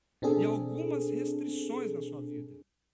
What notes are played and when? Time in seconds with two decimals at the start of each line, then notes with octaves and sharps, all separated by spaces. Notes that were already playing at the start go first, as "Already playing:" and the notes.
0.22 B2 C4 D4 G#4 A4